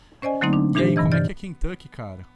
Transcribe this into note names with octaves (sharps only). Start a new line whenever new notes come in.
C#4 C5 D5 D#5 G#5
D3 F#3 A3 A#3 C4 D#4
D4
A#2 E3 D4 G4 C5
G2 C3 E3 D#5
D5 F6 G6 A6